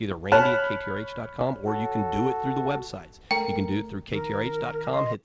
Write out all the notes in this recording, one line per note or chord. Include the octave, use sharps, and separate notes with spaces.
C#5 A5 B5 F6 F#6
F#4 A4
A3 A#4 G5
D#3 A#4
D#5 C6